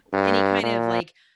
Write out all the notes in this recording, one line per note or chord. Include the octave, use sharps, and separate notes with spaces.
G2
A#2